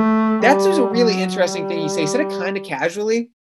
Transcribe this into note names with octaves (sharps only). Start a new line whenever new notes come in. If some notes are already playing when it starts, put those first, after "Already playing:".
Already playing: A3
G3
F#3
G3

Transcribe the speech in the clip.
that's just a really interesting thing he said. He said it kind of casually